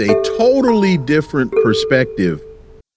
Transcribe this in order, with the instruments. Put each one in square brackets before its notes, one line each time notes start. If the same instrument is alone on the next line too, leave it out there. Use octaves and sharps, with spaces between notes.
[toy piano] G4 A4 E5
A#5
G4 A4